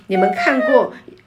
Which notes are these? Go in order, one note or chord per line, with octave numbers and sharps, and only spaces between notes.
F#5
F5
E5
D#5
D5